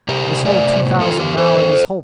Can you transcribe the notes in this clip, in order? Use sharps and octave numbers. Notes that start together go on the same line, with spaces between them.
C3 G4 A#4
C3
A3 A#4 D5
C3
A2
E3 F4 A4
E3 G4 A#4
E3 A4 C5
E3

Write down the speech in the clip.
This whole two thousand dollar, this whole